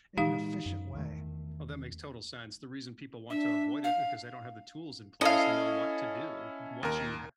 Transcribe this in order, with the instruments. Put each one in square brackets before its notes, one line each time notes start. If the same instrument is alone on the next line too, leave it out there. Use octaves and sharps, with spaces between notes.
[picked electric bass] A#2 E3 G#3 [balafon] D#4 G4 F5
[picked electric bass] F#2
E2 D#3 A3
[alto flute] D4 [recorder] E5
[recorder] F5
[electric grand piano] C#4 E4 A4 [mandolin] D#5 F5
[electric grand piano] D#2 A#4